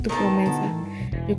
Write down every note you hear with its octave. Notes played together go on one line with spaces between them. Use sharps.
D#3 E3 A4 A5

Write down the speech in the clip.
tu promesa, yo